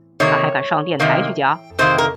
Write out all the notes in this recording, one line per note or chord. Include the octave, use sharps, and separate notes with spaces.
C3 D#3 A#3 C#5
C3 D#3 A#3
C3 D#3 A#3 C5
A#4